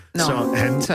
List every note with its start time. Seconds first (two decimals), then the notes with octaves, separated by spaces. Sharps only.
0.18 C#4 F4 B4 C#5
0.39 A#3 C4 C#4 F#4 G4 C5
0.58 C#4 F5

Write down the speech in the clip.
No. Så han så.